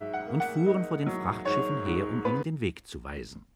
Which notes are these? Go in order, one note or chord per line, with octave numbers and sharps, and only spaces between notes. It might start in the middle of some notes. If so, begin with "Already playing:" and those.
Already playing: G#2 F#3 E5
F#5
A#3
F#5
D#4
F#3
G#2 C#5
G#2
B3 B4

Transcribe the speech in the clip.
und fuhren vor den Frachtschiffen her, um ihnen den Weg zu weisen.